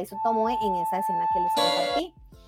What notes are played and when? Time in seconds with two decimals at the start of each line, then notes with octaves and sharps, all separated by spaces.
0.13 A5
1.57 D4 B4 C#5 F5